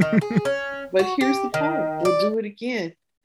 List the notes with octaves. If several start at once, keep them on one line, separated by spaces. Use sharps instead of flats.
D#3
G#4
C#4
F#4
G4
D#3
D5